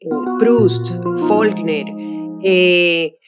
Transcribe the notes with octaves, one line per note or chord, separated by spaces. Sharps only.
B3 F4
B3 F#4
B3
A#2
A#2
F3
F3 F4
F3 D#4
G#3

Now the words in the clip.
eh, Proust, Faulkner, eh,